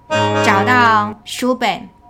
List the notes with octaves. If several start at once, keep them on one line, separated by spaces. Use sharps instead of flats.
G#2 C#4 D#4
C#4 D#4